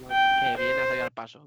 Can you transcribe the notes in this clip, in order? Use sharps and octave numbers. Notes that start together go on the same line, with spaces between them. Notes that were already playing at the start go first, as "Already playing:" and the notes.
G5
C5